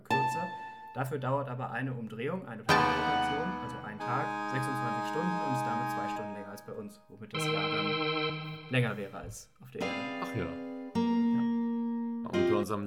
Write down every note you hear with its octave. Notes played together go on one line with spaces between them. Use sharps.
A5
D#2 G#3 B3 F#5 G5 A5
G#3 D#4 G#5
D#3 G5 C6 E6
C4 G#4 B4 D5 F5
A#3
C4 F4 G4 D#5